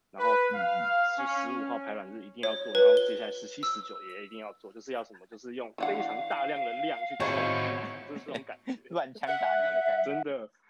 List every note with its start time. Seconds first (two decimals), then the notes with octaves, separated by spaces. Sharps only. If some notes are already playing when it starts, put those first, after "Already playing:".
0.19 B4
0.54 F5
1.18 C#4
2.43 C#5
2.75 B4
2.97 G7
3.63 E6
5.78 E3 D4 F5 F#5
7.20 G#3 C4 D#4 E4 F#4 C#5
9.27 E5 F#5